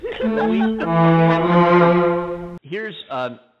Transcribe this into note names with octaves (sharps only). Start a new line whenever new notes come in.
A3
E3
F3